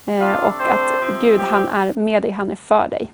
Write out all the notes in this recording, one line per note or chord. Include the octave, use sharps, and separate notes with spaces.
C3 A3 D4 F4 F5
C4 C5
C3 F3 C4
G4